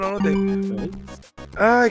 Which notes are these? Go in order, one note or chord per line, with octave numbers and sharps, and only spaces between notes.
G3 G4